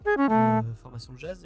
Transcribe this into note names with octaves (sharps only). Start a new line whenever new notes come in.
G#4
C#4
A3